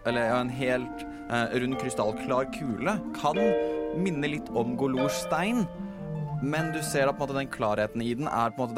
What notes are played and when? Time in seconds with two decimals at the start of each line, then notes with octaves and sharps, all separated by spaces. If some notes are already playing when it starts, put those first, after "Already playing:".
0.09 A3 C5 F5 A#5 F6
0.30 D4
0.42 C4
0.50 D4
0.70 D#4
0.90 D4
1.30 A#3
1.72 A#3 A4 C5 G5 D6
1.91 A#3
2.13 C4
2.33 A3
2.53 A#3
2.93 D4
3.05 D#4
3.18 D4
3.34 D#4 G4 A#4 D5 F5
4.16 C4
4.25 A3
4.36 A#3
4.50 F3
4.55 G3
4.76 F3
4.97 C5 D#5 A5 D#6
5.77 G3
5.98 D#3
6.18 D3
6.39 D3
6.52 D3
6.59 D#3 F5 A5 D#6 G6
6.86 A3
7.13 F3
8.22 D#5 G5 C6 F6